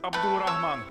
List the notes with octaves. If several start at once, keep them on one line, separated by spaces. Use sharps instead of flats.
A3 B4
C#5 E6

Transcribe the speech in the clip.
Abdul Rahman.